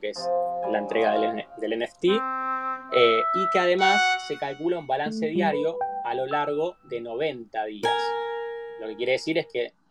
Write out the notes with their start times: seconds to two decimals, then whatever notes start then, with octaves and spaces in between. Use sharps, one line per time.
0.16 C3 F3
0.63 G3 G#5
0.88 F#3 D#4 F4 F#4
1.15 F5 G5
2.09 C4
2.92 E5
3.80 F#4 F#5
5.06 A3
5.35 G3
5.53 B4
5.81 G5
6.31 E6
7.83 A#4 G#5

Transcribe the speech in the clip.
que es la entrega del, del NFT. y que además se calcula un balance diario a lo largo de 90 días. Lo que quiere decir es que